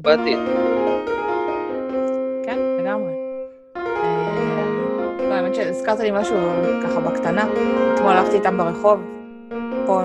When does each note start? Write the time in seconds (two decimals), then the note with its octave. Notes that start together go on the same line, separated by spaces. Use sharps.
0.04 A#3
0.18 F4
0.33 D#4
0.46 C4
0.56 F4
0.66 A#4
0.77 G#4
0.87 D#4
1.07 A#4
1.18 G#4
1.28 F4
1.48 D#4
1.69 C4
1.89 C4
2.51 C4
3.75 F4
3.86 A#4
3.95 G#4
4.15 A#4
4.27 G#3
4.36 A#3
4.47 A#3
4.58 G#3
4.78 C4
4.98 F4
5.19 C4
6.21 F4
6.35 D#4
6.49 C4
6.63 A#3
6.83 C4
6.96 C4
7.04 D#4
7.24 A#3
7.45 G#3
7.56 A#3
7.65 C4
7.77 C5
7.87 A#4
7.97 G#4
8.07 F4
8.17 D#4
8.27 G#3
8.48 A#3
9.51 A#3
9.72 C4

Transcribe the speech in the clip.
בעתיד. כן, לגמרי. אמ, לא, האמת שהזכרת לי משהו ככה בקטנה. אתמול הלכתי איתם ברחוב, פה